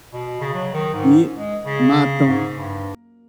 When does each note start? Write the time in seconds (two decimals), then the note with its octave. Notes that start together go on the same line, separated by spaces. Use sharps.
0.13 B2
0.41 C#3
0.54 F#3
0.74 D#3
0.94 G#2
1.36 G#3
1.66 C#3
2.27 G#2
2.56 G2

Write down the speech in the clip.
e matam